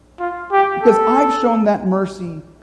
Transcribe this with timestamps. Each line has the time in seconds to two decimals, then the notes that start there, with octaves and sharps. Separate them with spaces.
0.20 F4
0.52 G4
0.83 A4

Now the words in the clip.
Because I've shown that mercy